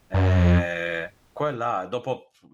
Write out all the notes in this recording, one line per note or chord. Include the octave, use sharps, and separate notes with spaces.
F#2
F2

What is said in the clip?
E quella, dopo